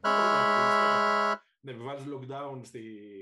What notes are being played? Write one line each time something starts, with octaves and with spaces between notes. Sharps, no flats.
G#3 C#5 E5 B5 F6 F#6